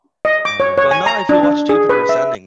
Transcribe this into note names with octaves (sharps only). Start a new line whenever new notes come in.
D#5
D6
C#5
C#5
G#5
A#5
D4
D4
G#4
B4
E5